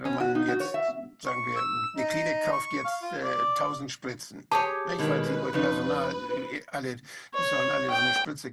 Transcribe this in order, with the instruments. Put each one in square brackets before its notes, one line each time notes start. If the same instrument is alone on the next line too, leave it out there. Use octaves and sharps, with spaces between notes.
[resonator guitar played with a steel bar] C#4
F#4
D#4
F#4
C#5
E5
[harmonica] C#6
E6
D#4
C#6
F5
F4
D5
[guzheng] G4 G#4 C#5 [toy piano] A5
[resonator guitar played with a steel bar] B2 D#3 G#3 [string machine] B4
[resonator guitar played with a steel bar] F2 C#3 D#4
[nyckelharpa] C#5
G5